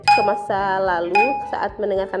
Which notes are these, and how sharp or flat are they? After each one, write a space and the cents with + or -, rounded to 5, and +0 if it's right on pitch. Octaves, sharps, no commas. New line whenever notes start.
G#5 -10
G#5 -10